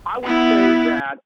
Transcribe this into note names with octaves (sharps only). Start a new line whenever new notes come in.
B3 E4